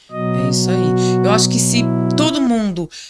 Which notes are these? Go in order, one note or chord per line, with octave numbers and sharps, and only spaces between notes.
B2 F#3 D#5
F#4
E4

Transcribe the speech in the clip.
É isso aí. Eu acho que se todo mundo,